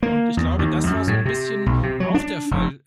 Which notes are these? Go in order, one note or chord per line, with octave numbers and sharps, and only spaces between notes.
A#3
E2
D#2
F#2
A2
C3
B1
C3
F#3
D4
F1